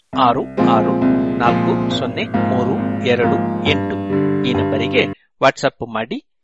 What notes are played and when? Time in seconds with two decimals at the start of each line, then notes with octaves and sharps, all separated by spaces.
0.13 C2
0.57 A#2 F3 G#3 C4
1.01 C2
1.46 A#2 F3 G#3 C4
1.90 G#1
2.34 G#2 F3 A#3 F4
2.78 G#1
3.23 G#2 F3 A#3 F4
3.66 G2
4.10 D3 G3
4.54 G2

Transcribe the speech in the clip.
ಆರು ಆರು, ನಾಲ್ಕು, ಸೊನ್ನೆ, ಮೂರು, ಎರಡು, ಎಂಟು. ಈ ನಂಬರಿಗೆ ವಾಟ್ಸಪ್ ಮಾಡಿ,